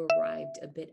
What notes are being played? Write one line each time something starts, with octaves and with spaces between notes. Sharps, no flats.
E5